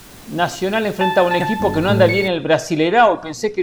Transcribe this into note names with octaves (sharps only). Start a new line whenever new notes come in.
A5
A5
G1
A2
C#7